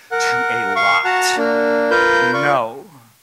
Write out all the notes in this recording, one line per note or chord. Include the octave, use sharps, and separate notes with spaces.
A#4 F#5
F5 C#6
F#4 F#5 A5 A#5
A#3 D4
F4 A#4 B4 G6
F4 D5 C#6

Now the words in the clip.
to a lot. No.